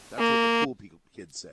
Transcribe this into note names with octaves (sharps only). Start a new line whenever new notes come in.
A#3